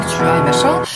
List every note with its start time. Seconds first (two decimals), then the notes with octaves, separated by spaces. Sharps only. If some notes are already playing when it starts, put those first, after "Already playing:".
Already playing: E2 B2
0.19 B2
0.46 B2